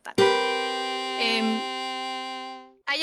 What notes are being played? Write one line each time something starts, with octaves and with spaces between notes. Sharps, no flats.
C4 G4 A#4 B4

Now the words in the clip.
tanto. Em, hay